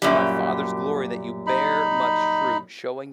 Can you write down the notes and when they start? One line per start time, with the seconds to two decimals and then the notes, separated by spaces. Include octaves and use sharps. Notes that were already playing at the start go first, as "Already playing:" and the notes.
0.02 F#2 A#2 G3
1.47 D#4 B5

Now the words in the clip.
to my Father's glory that you bear much fruit, showing